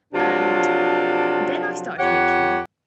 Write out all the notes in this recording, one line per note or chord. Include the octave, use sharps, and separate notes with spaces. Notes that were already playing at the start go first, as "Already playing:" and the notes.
C3 F3 F#3 D4 F4 A4
F2 G4 C#5 F#5